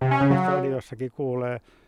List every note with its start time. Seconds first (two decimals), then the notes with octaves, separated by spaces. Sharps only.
0.01 C3
0.11 C#4
0.21 C#3
0.31 F#3